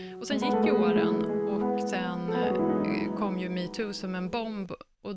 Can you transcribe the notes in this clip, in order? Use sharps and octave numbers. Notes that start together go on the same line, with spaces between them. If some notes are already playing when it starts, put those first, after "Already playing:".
Already playing: F#3
G#3 G#4
B3 B4
A3 A4
G#3 G#4
E3 E4
G#3 G#4
B3 B4
A4
B3 B4
G#3 G#4
F#3 F#4
E3 E4
D#4
D#4
D#4